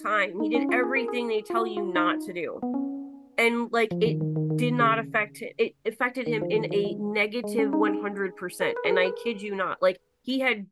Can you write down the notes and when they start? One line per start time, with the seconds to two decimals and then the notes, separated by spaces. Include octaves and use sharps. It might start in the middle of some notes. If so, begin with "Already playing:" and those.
Already playing: D#4
0.40 D#4
0.55 C#4
0.69 F4
0.83 G#4
0.96 A#4
1.08 G#4
1.50 F4
1.57 F#4
1.77 F4
1.95 D#4
2.62 B3
2.74 C#4
3.91 F3
4.06 D#3
4.21 D#3
4.36 D#3
4.50 D#3
4.80 C#3
6.26 D#3
6.41 F3
6.55 D#3
6.71 F3
6.85 G#3
7.44 G#3
7.58 C#4
7.73 D#4
7.88 G#4
8.61 A#4
8.76 B4
8.85 G#4
8.91 A#4
9.05 B4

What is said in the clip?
time. He did everything they tell you not to do. And like it did not affect it. It affected him in a negative 100%. And I kid you not, like he had